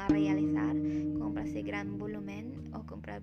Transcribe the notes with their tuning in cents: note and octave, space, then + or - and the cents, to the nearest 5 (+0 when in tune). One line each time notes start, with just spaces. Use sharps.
D#3 +0 D4 +45